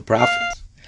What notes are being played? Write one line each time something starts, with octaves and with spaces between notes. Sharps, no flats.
F5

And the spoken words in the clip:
prophets,